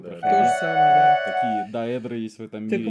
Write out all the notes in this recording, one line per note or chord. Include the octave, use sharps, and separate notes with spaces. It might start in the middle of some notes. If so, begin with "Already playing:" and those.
C#5 D5 E5 F#5